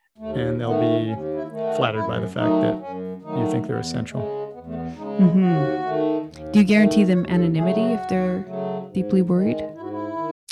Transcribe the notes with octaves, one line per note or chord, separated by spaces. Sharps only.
D#2 A3
D#3 A3 B3
D#2 C#4
E4
D#3 A3
F#4
F#2 E4
D#3 F#3 A3 D#4
F#2 C#4
D#3 F#3 A3 D#4
A3
E2 B3
C#3 G#3 A3
E2 B3
A3
B3
C#3 G#3 D#4
E4
D#2 F#4
D#3 A3
D#2
D#3 A3
D#2 C#5
A4
C#3 F#3 A3 G#4
F#4
D#2
C#3 F#3 A3
G#2
D#3 G#3
G#2 E4
F#4
E4
D#3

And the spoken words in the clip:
and they'll be flattered by the fact that you think they're essential. Mm-hmm. Do you guarantee them anonymity if they're deeply worried?